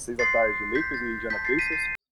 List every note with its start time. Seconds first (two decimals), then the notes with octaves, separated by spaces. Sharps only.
0.19 C6 D#6 F#6 A6 C7
0.75 G6 B6
0.94 A6
1.30 A5 C6 D#6 G6 B6
1.45 A6 C7
1.59 B6 D#7
1.72 A6 C7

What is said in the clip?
seis da tarde, Lakers e Indiana Pacers.